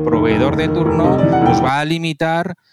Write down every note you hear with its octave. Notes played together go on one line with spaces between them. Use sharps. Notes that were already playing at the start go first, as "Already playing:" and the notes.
Already playing: D#2 D#3
F1
F1
D#2
D#3
F1
C3 D#5
E3 D5
F#5
F1 G5